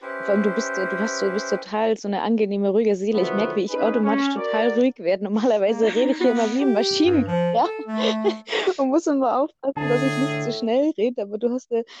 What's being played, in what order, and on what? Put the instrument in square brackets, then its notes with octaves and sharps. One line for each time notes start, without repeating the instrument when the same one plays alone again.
[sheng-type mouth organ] C#4 E4 G4 B4 C5
[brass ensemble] D3 D#3 F3 F#3 A3 B3
C#4 D#4 G#4 B4
C#4
F#4 A#4 D5
[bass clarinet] A#3
D#4
B3
G4
G2
F3
A4
A3
[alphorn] A2 [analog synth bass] D3 [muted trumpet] G#4 [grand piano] A5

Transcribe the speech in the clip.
vor allem, du bist, so- du hast so, du bist total so eine angenehme, ruhige Seele. Ich merke, wie ich automatisch total ruhig werde. Normalerweise rede ich hier immer wie ein Maschinen. Ja, und muss immer aufpassen, dass ich nicht zu schnell rede, aber du hast ja